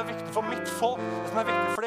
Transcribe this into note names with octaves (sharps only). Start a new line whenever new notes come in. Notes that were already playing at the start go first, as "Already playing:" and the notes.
Already playing: A2 E3
G2 F3 E4
A2 F3
G2 F3 F4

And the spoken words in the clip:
er viktig for mitt folk, det som er viktig for